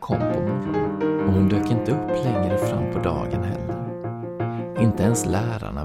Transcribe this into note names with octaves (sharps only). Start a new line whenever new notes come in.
A#2
D#4
F3
G2
D#3
G#4
G2
D#3 A#4
G2
D#3
G#2
F3
G#2
F3 C5
G#2
D5
F3
C5
A#2 D5
F3
A#2
F3
A#2
F3
A#2
F3
A#2
F3
A#2
F3
G#2 C5
F3
A#4
G#2
F3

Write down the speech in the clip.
kom på morgonen och hon dök inte upp längre fram på dagen heller. Inte ens lärarna